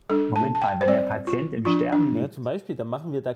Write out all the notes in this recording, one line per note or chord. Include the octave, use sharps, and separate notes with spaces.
G3 D4 A4
A5
A5
G5
C5
G3 C4 D5
F4
F3 D4 F4
D4